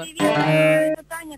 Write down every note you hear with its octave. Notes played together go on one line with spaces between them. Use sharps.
G2
A3
D3
D#3